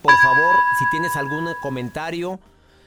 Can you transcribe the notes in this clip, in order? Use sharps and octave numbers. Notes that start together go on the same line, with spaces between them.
B5 G#6